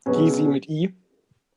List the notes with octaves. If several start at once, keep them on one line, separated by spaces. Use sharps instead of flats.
B2 F#3 C#4 G#4 B4